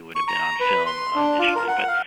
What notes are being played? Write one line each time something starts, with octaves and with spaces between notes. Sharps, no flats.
C#6
A#5
B4
C6
D4
F4
A#4
F#5
F5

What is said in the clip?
would have been on film uh, initially, but